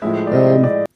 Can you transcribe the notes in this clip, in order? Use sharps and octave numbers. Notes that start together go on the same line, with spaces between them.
A2 F3 G#3 E5
D5
D#5
D5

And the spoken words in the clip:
Ähm,